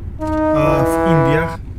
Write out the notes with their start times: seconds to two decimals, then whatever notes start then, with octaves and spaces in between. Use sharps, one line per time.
0.20 D#4
0.64 E3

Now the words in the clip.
a w Indiach